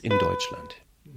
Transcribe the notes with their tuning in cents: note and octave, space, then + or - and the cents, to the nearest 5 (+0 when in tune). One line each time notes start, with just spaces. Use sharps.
B4 +20